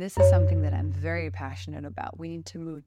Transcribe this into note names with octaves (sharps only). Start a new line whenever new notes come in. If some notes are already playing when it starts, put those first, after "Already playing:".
F#2 C#5